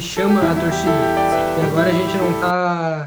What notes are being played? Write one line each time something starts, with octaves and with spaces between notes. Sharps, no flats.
A4
G4
E2 E3 G3 E4
E4
G4
E4 A4
G4
D5 G5
B4 E5
A2 E3 G3 G4
E4
E4
G4
E4 A4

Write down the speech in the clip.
chama a torcida. Sim. E agora a gente não tá,